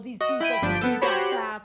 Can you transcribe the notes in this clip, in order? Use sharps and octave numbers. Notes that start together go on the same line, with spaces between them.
F#4 D#5
E4 G5 B5 D#7
G1 F3 D4 G6 B6 D7
B3 A4
F#4 G4 C5 C#5 B5